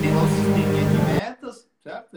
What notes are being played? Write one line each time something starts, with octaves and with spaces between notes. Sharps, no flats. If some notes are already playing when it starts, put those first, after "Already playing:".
Already playing: G#2 D#3 G3
C3 F3 A3 D4 G4